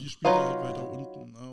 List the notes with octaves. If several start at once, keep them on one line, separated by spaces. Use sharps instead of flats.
F#3 D#4 F4 B4 F5